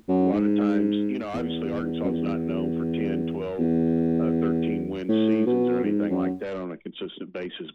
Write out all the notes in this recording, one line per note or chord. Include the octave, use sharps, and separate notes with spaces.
F#2
G#2
E2
F#2
E2
E2
A2
B2
G#2
F#2